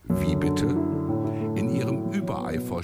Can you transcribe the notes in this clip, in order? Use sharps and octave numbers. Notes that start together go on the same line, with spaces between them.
F#2
D3
D3
D3
E4
D3
A2
E4
A3
F#3
F#3
E4
F#3
F#3
B3
B2